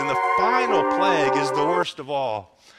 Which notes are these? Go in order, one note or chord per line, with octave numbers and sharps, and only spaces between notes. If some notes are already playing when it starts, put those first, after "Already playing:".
Already playing: F#4 A#4 C#5 C6
D4 G4 C5 A#5
F#4 A4 C5 B5
C6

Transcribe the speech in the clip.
And the final plague is the worst of all.